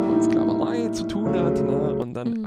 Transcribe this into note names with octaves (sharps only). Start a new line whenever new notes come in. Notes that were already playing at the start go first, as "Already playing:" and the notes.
Already playing: A2 E3 G3 A#3 E4
D#4
D#4
C#2 C#3 F#3 A3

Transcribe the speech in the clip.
und Sklaverei zu tun hat. Ne? Und dann, Mhm.